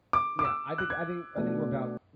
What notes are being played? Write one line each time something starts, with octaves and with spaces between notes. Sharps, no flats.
D6
D6
E6
F#6
G#6
B2 A3 D4